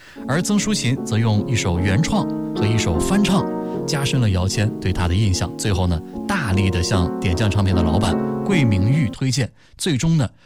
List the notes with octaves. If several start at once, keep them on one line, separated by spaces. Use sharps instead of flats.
A#2 A3 C#4
C#3 A3 D#4
A#2 A3 C4 F#4
C#3 F3 C4
D#3 A3 C#4
D#3 A3 D#4
F3 A3 D#4 F#4
C3 F3 C4 F4
F#3 A#3 D#4
C#3 F3 A#3
F3 A3 C4
C3 D#3 A3 D#4 F#4
A2 A3 C4 F4
D#3 A#3 C#4 F4
F#3 A#3 C#4 F#4
A2 A3 C#4 F4
A#2 F#3 A#3 F4
F#3 A3 C4 F#4
A2 A3 D#4 F#4
A2 A3 C4 D#4 F#4
C#3 A3 C4 F#4
A#2 F3 A3 C#4
A#2 F3 C4